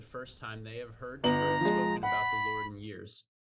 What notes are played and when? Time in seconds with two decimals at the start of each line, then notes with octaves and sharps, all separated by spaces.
1.24 G1 B3 A#5 F#7
1.61 F3 G#3
2.03 F#5 B5